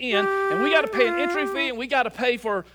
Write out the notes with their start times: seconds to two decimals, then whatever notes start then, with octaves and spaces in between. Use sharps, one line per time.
0.11 G4
0.81 A4
0.93 G4
1.05 F4
1.34 G4
1.56 E4